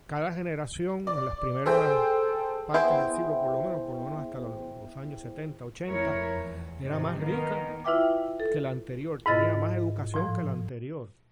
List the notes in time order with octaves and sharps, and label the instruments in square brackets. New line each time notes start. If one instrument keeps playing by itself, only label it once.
[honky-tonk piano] D5
[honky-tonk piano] G#4 C5 G5 [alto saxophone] A4
[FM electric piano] B3 E4 G#4 C5 G5
[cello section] F2 A3 E4 A#4 C#5
E2
G#2 C3 F3 D#4
D#3 A#3 B3 D#4 A#4
[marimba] E4 F4 B4 E5 G5 D6
A4
G#2 E4 F4 D#5 A6
A2 F3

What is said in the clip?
Cada generación, en las primeras partes del siglo, por lo menos, por lo menos hasta los años 70, 80, era más rica que la anterior, tenía más educación que la anterior,